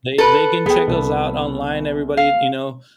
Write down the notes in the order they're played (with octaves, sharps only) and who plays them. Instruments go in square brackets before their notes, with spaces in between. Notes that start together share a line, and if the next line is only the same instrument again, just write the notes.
[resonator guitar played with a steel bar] A4 B4
[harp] B3 [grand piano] G#4 G5
[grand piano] C2
[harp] F5